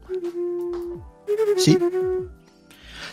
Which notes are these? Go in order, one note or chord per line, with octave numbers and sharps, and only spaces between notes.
F#4
F4
F4
G#4
A4
G#4
F#4
F#4
F4
F#4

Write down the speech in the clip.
Si.